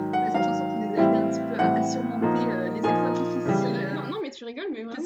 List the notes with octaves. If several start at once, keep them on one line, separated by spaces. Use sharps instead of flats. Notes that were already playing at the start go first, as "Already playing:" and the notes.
Already playing: G#2 D#3 F#3
F#5
G#2 D#3 F#3 F5
A2 E3 G3 C4 E4
A2 E3 G3 C4 E4 F#5
A#2 F3 A#3 D#4
A#2 F3 A#3 D#4 G#5
C#3 E3 G3